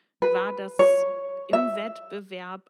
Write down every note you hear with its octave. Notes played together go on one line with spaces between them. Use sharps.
B4
C#5
E5